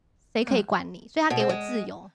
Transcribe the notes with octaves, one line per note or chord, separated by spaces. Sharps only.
B2
C4
G#3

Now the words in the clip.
谁可以管你？嗯、所以他给我自由。